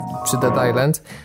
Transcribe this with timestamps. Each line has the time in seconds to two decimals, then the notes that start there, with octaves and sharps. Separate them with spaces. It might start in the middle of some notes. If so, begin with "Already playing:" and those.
Already playing: F#5 A#5
0.14 D#6
0.22 C#6
0.29 C6 D#6
0.41 G#1 G#2 F3 A#5 C#6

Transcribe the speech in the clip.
przy Dead Island